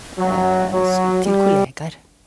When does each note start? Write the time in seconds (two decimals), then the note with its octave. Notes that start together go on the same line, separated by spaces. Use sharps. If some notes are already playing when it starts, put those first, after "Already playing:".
0.18 F#3
0.72 F#3
1.25 G3